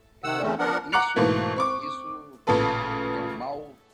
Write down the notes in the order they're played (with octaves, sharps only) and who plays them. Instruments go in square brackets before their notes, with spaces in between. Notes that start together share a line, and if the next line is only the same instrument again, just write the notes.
[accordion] C3 D#3 F#5 E6
E2 C#3 A3 C4 C#4
F3 B3 D4 A#4 F#5
[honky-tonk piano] F#5 A#5 D6 F#6 C#7 F7
G#2 B2 E3 A3 A#3
C4 C#6 D6
A1 A#2 C#3 B3 A4 B4